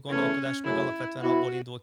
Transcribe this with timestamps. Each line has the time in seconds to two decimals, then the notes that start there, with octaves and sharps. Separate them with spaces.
0.10 E2 C#3 A3 C#4 E4
0.64 F#2 C#3 A3 E4
1.20 B2 B3 E4 F#4